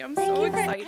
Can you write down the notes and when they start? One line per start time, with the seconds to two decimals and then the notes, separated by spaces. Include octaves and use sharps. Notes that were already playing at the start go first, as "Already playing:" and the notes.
0.17 F2 G4
0.53 G4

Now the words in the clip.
I'm so excited. Thank so you excited.